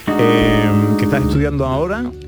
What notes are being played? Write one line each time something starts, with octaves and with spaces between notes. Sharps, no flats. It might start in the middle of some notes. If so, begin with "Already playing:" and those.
G#3 A3 D4 D#4 F#4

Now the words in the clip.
Eh, ¿Qué estás estudiando ahora?